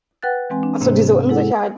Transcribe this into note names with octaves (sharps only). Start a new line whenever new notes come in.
B4 F#5 G5 F#6 A6
E3 G#3 C4 G#5
D4
G#2 C3 A#3 D4 G#4 C5
D4
G#3 E4 G#4 A4 F#5